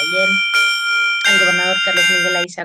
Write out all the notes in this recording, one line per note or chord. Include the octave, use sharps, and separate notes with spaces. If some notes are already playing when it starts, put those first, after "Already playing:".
Already playing: F6 D7 G7
F6 D7 G7
G6 C7 F7
G6 C7 F7